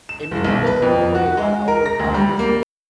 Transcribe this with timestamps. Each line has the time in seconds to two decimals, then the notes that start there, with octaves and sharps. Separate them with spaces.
0.09 E7
0.31 F#1
0.45 B1
0.67 B4
0.82 F2
1.15 F#4
1.37 G#3
1.68 A#4
1.86 A#6
1.99 D2
2.14 G3
2.39 A#3